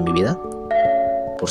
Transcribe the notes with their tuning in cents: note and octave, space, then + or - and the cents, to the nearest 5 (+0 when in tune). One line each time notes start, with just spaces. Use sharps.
D6 +0
F5 -45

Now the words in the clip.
mi vida? Por